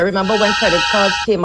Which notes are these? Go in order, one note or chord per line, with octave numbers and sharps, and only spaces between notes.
G#5 A#5 E6 F#6 G6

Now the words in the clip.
remember when credit cards came